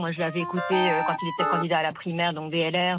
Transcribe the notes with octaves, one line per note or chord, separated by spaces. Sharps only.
D#5
F4
C5 D5 F5
D#4 G5 A5
B5
D4 G#4 A4 A5